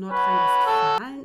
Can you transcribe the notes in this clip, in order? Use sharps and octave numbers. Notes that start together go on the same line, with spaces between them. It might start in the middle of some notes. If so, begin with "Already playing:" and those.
C#4 F#4 B4
A4